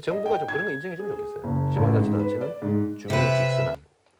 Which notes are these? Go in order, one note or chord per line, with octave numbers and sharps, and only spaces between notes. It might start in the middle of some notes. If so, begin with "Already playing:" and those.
D#5
G5
G#6
G#4
G#4
F#1
A1
G#2
B4
D5
G#2
C3 B4 E5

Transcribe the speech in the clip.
정부가 좀 그런 거 인정해 주면 좋겠어요. 지방자치단체는 주민이 직선한